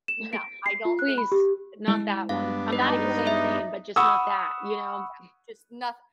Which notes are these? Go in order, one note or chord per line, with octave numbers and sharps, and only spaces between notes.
E7
D7
C7
F4
F#6
B5
G4
G#3 E4
G2 B3 D4 F5
D#4 B4
E5
F#5 B5 C#6 D#6 E6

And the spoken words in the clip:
No, I don't. Please, think, not that one. I'm not, even saying the name, but just not that. You know, just nothing,